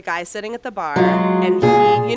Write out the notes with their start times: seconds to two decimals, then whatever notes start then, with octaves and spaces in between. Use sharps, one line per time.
0.96 F#3 G#3 F4
1.62 A#2 G#4